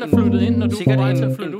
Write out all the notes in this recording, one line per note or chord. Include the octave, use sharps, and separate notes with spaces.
G2 G3 A#3 B3
C3